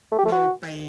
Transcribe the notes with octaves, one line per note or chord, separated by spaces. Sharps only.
A3
G4
A3
F#4